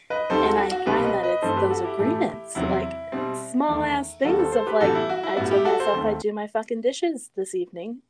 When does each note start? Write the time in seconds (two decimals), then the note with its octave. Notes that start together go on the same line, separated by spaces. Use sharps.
0.10 B4 D#5
0.30 D#2 D#3 G3 C4 A4 C5
0.43 F#4 A4
0.58 F#4
0.71 F#4
0.86 C2 B2 G3 C4 G4 B4
1.04 B4 D#5
1.23 B4 D#5
1.42 G2 E3 A3 C4 A4 C5
1.56 G4 B4
1.70 F#4 A4
1.84 E4 G4
1.99 A2 E3 A3
2.55 E2 C3 F#3 C4 E4
3.12 B2 G3 C4
3.69 E2 D#3 A3
4.24 D#2 D#3 G3 B3 F#4 A4
4.38 A4 C5
4.52 A4 C5
4.67 G4 B4
4.81 A2 E3 G3 B3 F#4 A4
4.95 E4
5.09 F#4
5.23 E4
5.37 A2 G3 B3 F#4
5.51 E4 G4
5.65 F#4 A4
5.79 A4 C5
5.93 D#2 D#3 A3 C4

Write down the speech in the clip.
and i find that it's those agreements like small ass things of like i told myself i'd do my fucking dishes this evening